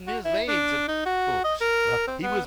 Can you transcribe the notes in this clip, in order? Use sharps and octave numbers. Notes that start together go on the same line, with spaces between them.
F#4
E4
D4
D#4
F#4
D#5
A#4
C4
B3